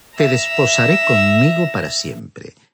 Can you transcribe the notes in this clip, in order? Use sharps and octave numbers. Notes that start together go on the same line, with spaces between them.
E5 A#5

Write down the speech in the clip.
Te desposaré conmigo para siempre